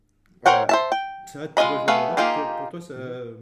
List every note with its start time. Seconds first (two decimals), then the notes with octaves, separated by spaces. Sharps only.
0.46 A#4 C5 C#5 F#5 G5
0.69 C5 E5 A5
0.92 G5
1.57 G#3 F4 G#4 D#5 B5
1.88 A3 B3 G#4 B4 F5
2.17 A#3 D#4 F4 G4 G#4